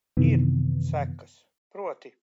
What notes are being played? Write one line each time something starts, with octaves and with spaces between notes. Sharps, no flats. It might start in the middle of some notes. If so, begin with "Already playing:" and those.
F#2 C3 D#3 E3 B3